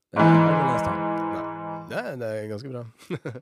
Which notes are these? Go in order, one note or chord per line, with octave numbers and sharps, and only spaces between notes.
G#2 E3